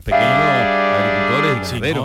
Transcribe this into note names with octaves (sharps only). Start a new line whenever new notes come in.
G3 D4 G#4 E5 F5 C7